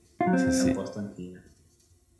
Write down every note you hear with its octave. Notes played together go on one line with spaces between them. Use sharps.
F4
F#3
C4